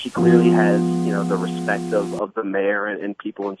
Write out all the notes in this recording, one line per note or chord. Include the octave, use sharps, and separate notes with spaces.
F3 G#3 B3 F4 G#4